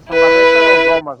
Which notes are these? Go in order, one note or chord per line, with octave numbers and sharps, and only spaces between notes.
E4 B4